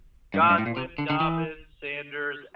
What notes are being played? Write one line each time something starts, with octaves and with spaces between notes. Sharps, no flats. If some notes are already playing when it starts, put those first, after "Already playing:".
G2
A2
G2
A2
A#2
C3
D3
D3
E3